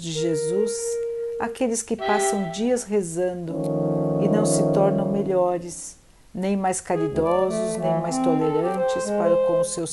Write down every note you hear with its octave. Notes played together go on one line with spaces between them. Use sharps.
A#4
G4 E5
D#3 F3 A3 C#4
G#4
D2
D5
A3
E3
C4
A4
G4
C5
G#3
C5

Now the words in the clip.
de Jesus aqueles que passam dias rezando e não se tornam melhores, nem mais caridosos, nem mais tolerantes para com os seus